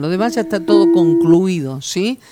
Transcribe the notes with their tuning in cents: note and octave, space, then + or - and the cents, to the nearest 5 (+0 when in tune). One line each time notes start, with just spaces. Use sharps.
E4 -15
E4 +35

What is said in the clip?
Lo demás ya está todo concluido, ¿sí?